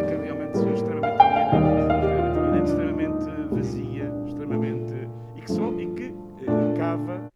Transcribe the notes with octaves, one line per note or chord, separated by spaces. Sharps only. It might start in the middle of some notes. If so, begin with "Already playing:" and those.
Already playing: F2 D#3 G3 A#3 G4 D5
A2 G3 A#3
F5
G5
F5
D#2 D#3 G3 A#3 D#5
D5
D#5
F5
G4
F4
D#4
G2 D3 F3 D4
D4
D#4
D#4
C2 A#2 G3
D4
A#2 A3
G2 F3 A3
A#2 A3 D4